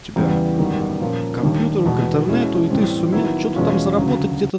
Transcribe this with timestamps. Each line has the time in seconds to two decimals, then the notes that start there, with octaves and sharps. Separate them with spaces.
0.16 E2 C#3 E3 G3 B3
0.58 F#2 D#3 G3 B3
1.01 A#2 F3 A#3 C#4
1.43 D#2 D#3 G3 A#3 D4
1.86 E2 B2 G#3
2.28 B2 G#3 C#4 E4
2.70 A2 E3 G3 C4
3.12 D#3 F#3 B3 E4
3.54 E2 B2 G#3 C#4 F4
3.97 D2 C#3 F#3